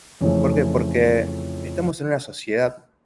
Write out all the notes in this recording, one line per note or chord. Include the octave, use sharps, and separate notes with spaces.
F2 C#3 E3 A3 C#5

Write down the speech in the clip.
¿Por qué? Porque estamos en una sociedad